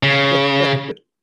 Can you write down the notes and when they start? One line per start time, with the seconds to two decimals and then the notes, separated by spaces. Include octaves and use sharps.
0.03 C#3